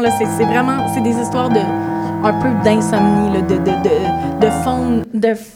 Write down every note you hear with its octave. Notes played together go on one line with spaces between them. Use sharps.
G#2 G5
E3
G#2 G#5
E3
G#2 G5
E3
G#2
E3
G#2 G5
E3
G#2
E3
G#2 G#5
E3
G#2
E3
E2 G#5
E2
E3
C#3
E2 G5
E2
E3 G5
C#3
E2 F5
E2
E3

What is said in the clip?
Là, c'est, vraiment c'est des histoires de un peu d'insomnie, là, de, de, de, de, fond, de